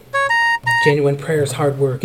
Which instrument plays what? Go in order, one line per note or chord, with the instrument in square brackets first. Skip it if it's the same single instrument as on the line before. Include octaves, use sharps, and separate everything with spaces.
[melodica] C#5
A#5
A#5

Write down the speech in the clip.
Genuine prayer is hard work.